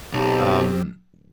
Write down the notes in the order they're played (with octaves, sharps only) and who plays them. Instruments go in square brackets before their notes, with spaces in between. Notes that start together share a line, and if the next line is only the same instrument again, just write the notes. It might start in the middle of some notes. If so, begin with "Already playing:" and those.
[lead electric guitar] B1 [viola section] C4 G4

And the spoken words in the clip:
ähm,